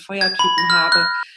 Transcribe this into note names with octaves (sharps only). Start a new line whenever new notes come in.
G#6
B5
A#6
F6
F#6